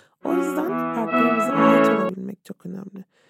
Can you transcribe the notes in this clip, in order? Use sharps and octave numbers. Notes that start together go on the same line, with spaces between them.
F#3 C#4
E3 B3
E3 B3 E5
E3 A3 C#4 C#5